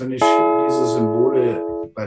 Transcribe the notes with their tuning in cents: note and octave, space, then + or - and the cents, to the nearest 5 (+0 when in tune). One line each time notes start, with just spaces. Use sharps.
E4 +25 G#4 +45 D5 -30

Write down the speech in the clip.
wenn ich diese Symbole bei